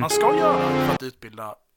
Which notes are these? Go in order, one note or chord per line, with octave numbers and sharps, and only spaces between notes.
F2 D3 F3 C4 G#4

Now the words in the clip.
man ska göra för att utbilda